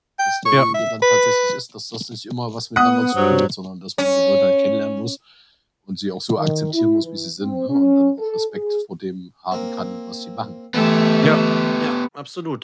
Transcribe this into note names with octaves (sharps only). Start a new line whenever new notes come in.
G5
C#6
E5
B4
B3 F#5 D#6
G2 F#3 C5
C#4
D#3
E4
E3
C4
C#4
A4
G#4
A#3 C4
E3 A3 B3 G4 E5